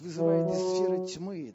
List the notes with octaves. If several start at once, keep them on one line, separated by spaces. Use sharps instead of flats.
E3
F#3